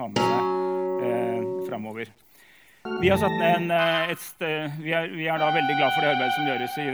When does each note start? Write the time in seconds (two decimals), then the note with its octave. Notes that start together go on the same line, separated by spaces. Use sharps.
0.16 F#3 C#4
2.85 A3 F#4 F6
3.02 F#2 C#3 G3
3.14 E3 G3 A3 A5 A#6
3.79 C6 D#6 E6 F#6 G6
5.38 F#5 G5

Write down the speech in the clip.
ha med seg eh, framover. Vi, en, eh, vi, er, vi, er, da veldig glad for det arbeidet som gjøres i